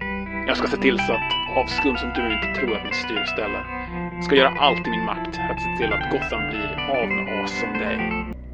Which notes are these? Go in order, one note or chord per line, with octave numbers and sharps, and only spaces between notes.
G3 B4
E4
B3
G3
E4 G5
A5
E4
B5
E4 A5
B3
A5
B3 F5
E4 G5
F5
G3 E5
C5
B3 D5
D5
B3 C5
B4
B3 F5
E5
B3 C5
B3
F3
F3
F3 B4
B4
F3 C5
F3 A5
E4
F3 A5
F3 A5
D3 G5
F5
G5
B3
E5
D3 F5
D4 E5
B3 D5
D5
G3
C5
D4 B4
B3 C5
A3 C5
C5
F3 G4
A4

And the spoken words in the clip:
Jag ska se till så att avskum som du inte tror att ni styr och ställer. Jag ska göra allt i min makt för att se till att Gotham blir av med as som dig.